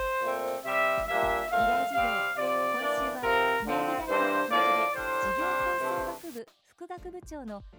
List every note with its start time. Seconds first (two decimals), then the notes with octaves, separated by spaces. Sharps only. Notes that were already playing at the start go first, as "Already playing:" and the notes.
Already playing: C5
0.22 A#2 A3 C4
0.65 C3 G3 C4 E5
1.08 A#2 G3 A#3 D4 E5
1.51 A#2 A3 C4 F5
1.94 C3 G3 C4 F5
2.36 C3 F3 C4 D5
2.79 E3 A#3 D4
3.22 C3 F3 C4 A#4
3.66 D3 F3 C4
4.07 G2 E3 A#3 D4 C5
4.51 A2 F3 A#3 D4 D5
4.94 A2 G3 D4 C5
5.36 C3 G3 D4
5.80 C3 E3 A3 D4